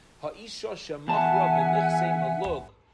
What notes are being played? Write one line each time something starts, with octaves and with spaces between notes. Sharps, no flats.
E2 E5 F#5 G#5 A5